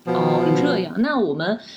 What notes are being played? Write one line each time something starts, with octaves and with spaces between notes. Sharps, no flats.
B2 F3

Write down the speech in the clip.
哦嗯，这样，那我们